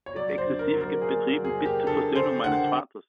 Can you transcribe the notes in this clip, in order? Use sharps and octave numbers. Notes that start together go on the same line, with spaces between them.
C#5
F#3 D5
C5
D3
A#4
F#3
A#4
A#3 G#4
F#3
G#4
A#3
G4
D3 A4
D3 C5
D3 F#5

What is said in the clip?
exzessiv betrieben bis zur Versöhnung meines Vaters.